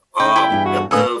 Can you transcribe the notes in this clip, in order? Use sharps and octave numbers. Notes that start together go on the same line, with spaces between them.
C#3 D#4 G5
E4 G5 B5
E2 G2 G#4
F#4
A2 D3 A#3 A4 G#5